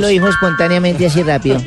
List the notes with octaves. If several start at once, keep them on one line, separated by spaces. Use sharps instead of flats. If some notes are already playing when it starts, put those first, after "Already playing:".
C#6 F6 G6 A6